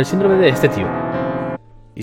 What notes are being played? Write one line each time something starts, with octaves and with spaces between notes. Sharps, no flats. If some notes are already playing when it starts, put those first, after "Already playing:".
Already playing: F#1
D#4
E2 B2
C4
F#1 D#4
E2 B2
E4
F#1 C4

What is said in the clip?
el síndrome de este tío. Y